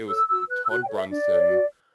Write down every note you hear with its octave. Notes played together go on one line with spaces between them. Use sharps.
A4 C#5 E6
F#4 E6
B4 F#6
E6
F#4 F#6
G5
A4 C#5
E5
D4 D5
A4 C#5
F#4